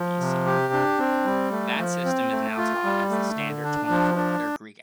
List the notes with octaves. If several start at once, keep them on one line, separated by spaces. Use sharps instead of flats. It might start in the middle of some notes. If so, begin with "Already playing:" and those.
Already playing: F3
C3
G4
D4
C4
G3
A3
F3
C4
A3
F4
G3
A3
D3
D4
F3
D4